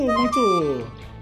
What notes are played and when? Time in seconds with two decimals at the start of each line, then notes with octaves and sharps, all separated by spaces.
0.08 D#5
0.16 C6
0.24 D#5
0.32 D6